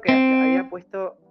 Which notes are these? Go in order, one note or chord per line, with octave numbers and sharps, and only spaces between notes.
C4